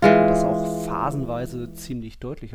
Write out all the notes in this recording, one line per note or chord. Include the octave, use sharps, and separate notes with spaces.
E3 G#3 F4